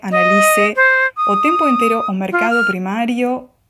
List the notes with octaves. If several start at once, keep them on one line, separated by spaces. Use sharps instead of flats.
D#5
C5
D#6
F4
F6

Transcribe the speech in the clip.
analise o tempo inteiro o mercado primário,